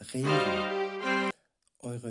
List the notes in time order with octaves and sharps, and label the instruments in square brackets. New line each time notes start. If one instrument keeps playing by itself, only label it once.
[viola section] G3 D#4 F#4 C5 D#5 F5
G4
G3 C4 C5 F5 G5 C6